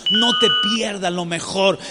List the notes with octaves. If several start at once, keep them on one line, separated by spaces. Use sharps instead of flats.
F#7
F#6 G7
D#6
F#7
F#6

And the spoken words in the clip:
No te pierdas lo mejor.